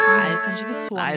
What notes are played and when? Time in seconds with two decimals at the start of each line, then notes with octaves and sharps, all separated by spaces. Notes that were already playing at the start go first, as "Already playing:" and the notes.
Already playing: A4 C#5
0.13 A3
0.43 A3
0.71 D4